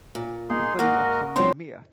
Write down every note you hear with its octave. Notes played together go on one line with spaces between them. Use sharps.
A#2
A#3 D#4 G#4 C6
G#2 A#3 F#4 A#4 D#5 F#5
F3 C4 D4 D#4 C#5 G5 C6